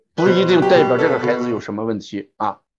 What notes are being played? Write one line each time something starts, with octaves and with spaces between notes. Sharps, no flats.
B4
B2 C5
F#3
G4
B2
B3 A4
B2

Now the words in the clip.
不一定代表这个孩子有什么问题啊。